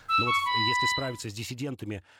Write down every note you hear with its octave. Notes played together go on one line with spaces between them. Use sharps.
E6
C#6
B5